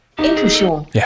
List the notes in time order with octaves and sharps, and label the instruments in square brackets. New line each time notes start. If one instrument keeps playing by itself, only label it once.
[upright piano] D#4 [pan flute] G4
[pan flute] G#4
G#4
A4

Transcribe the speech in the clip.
inklusion, Ja.